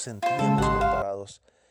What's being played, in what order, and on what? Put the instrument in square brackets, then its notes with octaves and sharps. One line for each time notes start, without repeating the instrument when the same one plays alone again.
[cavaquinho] F4 C5
[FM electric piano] C#3 G#3 [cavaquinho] A4
[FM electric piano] G#1 G4 D#5 [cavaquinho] F#5 C6
[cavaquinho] F5